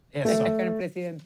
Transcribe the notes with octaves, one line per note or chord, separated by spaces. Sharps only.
A3